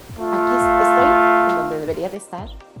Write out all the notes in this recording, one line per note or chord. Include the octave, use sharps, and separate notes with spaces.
A3 F4